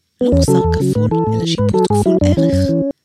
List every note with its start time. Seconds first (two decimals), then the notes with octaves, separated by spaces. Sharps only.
0.21 B3
0.32 E2 C#4
0.48 C#3 F#3 A4
0.64 E2
0.80 C#3 F#3
0.95 A2 B4
1.11 E3 A4
1.27 A2
1.42 E3
1.58 G#2 B4
1.74 F#3 A4
1.90 G#2 G#4
2.06 F#3 E4
2.21 F#2 D4
2.37 E3 C#4
2.53 F#2
2.69 E3